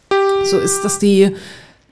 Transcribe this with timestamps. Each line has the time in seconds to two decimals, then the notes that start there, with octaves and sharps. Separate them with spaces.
0.11 G4